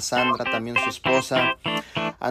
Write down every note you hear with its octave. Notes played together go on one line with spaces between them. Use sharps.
C4 A4 C5
C4 G4 C5
C4 G4 C5
E3 C4 E4 G4 C5
E3 C4 E4 G4 C5
E3 A3 D4
E3 A3 D4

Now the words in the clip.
Sandra, también su esposa. A